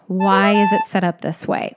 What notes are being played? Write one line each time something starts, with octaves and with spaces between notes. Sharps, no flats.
A5
B4
E5
A5